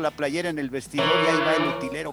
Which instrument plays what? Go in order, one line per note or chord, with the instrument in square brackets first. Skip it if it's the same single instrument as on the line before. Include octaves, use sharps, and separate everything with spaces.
[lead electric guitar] E3 [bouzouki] A#4 C#5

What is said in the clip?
la playera en el vestidor y ahí va el utilero